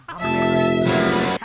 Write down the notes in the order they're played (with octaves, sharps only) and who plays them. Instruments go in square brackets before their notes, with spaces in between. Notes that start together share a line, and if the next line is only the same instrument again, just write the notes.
[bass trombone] F1 [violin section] E5 [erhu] A5
[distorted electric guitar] F#3 A#3 [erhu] B4